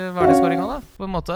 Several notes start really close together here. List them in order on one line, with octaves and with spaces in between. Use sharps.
F#4 F5 C#4 C#5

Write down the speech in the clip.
Vardy-skåring òg, da. På en måte.